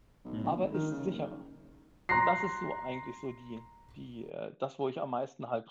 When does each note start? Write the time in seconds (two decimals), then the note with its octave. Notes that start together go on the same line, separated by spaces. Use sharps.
0.25 B1
0.44 A#1
0.57 G#1
0.74 D#3
0.91 C#3
1.05 F#1
2.09 A#5 C6 F#6 A#6 C7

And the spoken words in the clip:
Mhm. aber ist sicherer. Und das ist so eigentlich so die, die, äh, das, wo ich am meisten halt